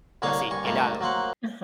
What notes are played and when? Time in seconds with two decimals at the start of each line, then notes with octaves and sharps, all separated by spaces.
0.22 C2 D3 A#3 G#4 C#5 F5
0.51 G2 G#5 C#6
0.64 C#2 G2 A3 A#3
1.01 F#3 A#3 C5 F#5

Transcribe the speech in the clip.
así, helado.